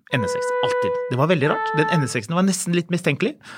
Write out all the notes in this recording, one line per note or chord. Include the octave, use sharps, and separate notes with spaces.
B4
A4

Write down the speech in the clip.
NSX. Alltid. Det var veldig rart. Den NSX-en var nesten litt mistenkelig.